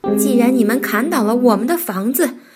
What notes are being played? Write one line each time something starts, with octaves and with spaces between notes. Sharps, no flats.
G#3 C4 G4